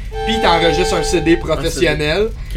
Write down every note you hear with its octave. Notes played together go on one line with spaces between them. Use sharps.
A4 G5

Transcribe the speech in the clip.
puis t'enregistres un CD professionnel,